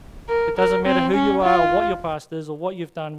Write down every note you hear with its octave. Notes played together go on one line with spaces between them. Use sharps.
A#4
A#4
C4
C#4
F4